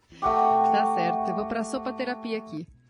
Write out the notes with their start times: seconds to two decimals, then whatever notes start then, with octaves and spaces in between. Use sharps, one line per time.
0.22 A3 F#4 G4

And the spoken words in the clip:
Tá certo. Eu vou para sopa terapia aqui.